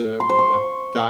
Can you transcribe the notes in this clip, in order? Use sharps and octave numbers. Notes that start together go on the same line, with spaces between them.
C6
C5
C#6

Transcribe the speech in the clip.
ähm, habe da